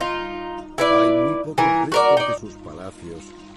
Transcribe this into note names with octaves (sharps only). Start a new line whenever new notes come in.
D#4 F4
E4 B4 D5
E3 A#4
F#4 A#4 D5
D#4 D5